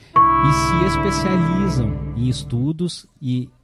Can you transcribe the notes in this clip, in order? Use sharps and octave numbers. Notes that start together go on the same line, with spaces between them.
C2 G#2 D3 E4 C#6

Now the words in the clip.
e se especializam em estudos e